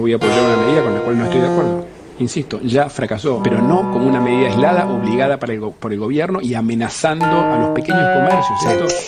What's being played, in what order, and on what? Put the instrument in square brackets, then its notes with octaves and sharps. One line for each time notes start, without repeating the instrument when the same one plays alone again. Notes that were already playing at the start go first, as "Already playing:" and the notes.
[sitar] B2 F4 [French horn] A#4
[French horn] F3
[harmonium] B2 G3
[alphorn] D#3 [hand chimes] A5 F6
[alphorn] F#3 [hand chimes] F#6
[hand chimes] G5 G#5 B5
[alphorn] F4 [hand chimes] C5 F5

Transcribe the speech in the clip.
voy a apoyar una medida con la cual no estoy de acuerdo. Insisto, ya fracasó, pero no como una medida aislada, obligada para el, por el gobierno y amenazando a los pequeños comercios. Esto,